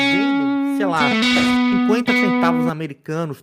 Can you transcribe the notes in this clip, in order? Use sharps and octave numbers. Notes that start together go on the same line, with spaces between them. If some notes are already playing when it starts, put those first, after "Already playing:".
Already playing: C#4
B3
A3
B3
B3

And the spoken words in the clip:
vendem, sei lá, 50 centavos americanos,